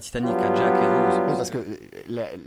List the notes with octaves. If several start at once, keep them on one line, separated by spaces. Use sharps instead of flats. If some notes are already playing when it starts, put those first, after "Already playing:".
F#3 G3 B3 D4 F4 G4